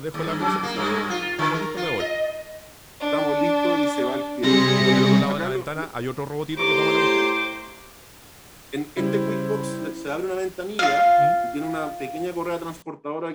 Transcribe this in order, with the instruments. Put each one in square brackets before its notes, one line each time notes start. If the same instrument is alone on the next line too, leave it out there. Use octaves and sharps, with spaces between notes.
[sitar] D#2
G2
F#2
A#3
G2
F4
D3
A#4
F4
D#5
[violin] D4
[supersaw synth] C3 G3 [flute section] G#4 E5 C6 [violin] A#6 C#7
[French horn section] A3 E4 G4 [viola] C5 [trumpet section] C#5 A#5 C6 [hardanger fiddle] D6
[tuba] C#3 [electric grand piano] G3 E4 [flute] C5
[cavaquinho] F4 F5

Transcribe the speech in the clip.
dejo la cosa, qué sé yo, y estamos listos, me voy. estamos listos y se va el cliente. ¿Y por el otro lado de la ventana hay otro robotito que toma la cuestión? En este QuickBox se, abre una ventanilla ¿Mm? y tiene una pequeña correa transportadora